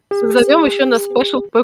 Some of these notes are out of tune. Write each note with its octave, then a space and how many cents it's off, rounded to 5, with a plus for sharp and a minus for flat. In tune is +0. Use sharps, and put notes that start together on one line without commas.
G4 +45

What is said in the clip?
Зовем еще на спешл по